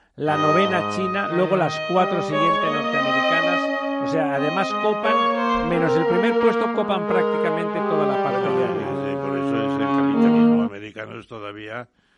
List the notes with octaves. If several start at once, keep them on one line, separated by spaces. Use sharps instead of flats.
G2 D#5
G#2
D#5
D#3
D#5
G3
G#3 C#5
A#3 D#5
C4
C#4
C#4
C4 D#5
G#3
A#3 C#5
C5
C4 A#4
A#3
A#3
G#3
A#4
G#3 G4
G3
F3
C#3
C#4
C#3 C#4
D#3 A#3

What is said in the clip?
la novena China, luego las cuatro siguientes norteamericanas. O sea, además copan, menos el primer puesto, copan prácticamente toda la parte Bueno, de es- arriba. es- por eso es el capitalismo americano es todavía